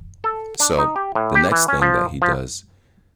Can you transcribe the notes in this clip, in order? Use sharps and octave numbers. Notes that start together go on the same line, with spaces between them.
A4
D4
D#4
G4
A2
G4
E3
C#4
F3
F3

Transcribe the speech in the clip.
So the next thing that he does